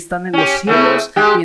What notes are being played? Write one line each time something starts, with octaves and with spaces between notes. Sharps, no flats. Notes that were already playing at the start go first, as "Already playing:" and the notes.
C#4 G4
C#3 A3 E4
G#3 G4